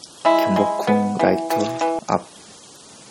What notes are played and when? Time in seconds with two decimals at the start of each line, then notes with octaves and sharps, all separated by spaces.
0.25 G#3 E4
0.56 G#3
0.87 B3
1.19 E3
1.50 E3
1.81 E3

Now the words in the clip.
경복궁 나이트 앞